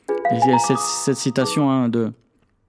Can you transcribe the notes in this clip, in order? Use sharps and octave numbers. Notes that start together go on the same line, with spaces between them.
D4 F4 G#4 B4
F5
G#5
A#5
D6
D#6
D#4 G#4 B4 D6